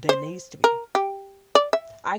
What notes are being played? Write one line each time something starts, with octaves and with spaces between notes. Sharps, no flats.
C5
A#4
G4
D5
E5